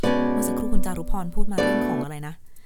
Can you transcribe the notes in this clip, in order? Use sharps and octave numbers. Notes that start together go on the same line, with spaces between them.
B2 G#3 C#4 D5
B2 A3 D4 D5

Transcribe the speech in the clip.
เมื่อสักครู่คุณจารุพรพูดมาเรื่องของอะไรนะ